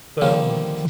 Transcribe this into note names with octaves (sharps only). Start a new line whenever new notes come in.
D3 D#3 F3 G3 A#3